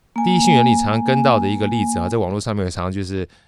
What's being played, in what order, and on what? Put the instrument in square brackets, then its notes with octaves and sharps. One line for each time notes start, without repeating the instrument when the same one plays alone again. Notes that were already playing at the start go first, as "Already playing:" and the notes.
[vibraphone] A#3 G#5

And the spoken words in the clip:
第一性原理常常跟到的一个例子啊，在网络上面常常就是。